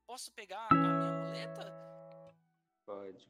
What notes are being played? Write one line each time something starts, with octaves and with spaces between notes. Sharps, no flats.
E3 C#4 C#5 E5 E6